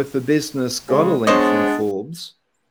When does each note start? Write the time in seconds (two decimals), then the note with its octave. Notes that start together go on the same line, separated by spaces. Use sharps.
0.89 C#3 G#3
1.27 G#3 B3 D4 C5 C#5 D#5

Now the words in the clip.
if a business got a link from Forbes